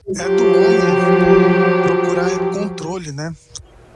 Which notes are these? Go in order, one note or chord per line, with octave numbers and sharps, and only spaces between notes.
F3 F#3 G4